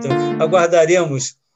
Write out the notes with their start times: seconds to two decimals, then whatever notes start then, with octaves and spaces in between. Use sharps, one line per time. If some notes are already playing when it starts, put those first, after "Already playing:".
Already playing: A#3
0.10 D3 F4
0.31 A3